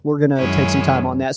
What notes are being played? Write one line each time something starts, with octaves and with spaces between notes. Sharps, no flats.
F#2 D#3 G#3 C#4 E4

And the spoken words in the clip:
We're going to take some time on that.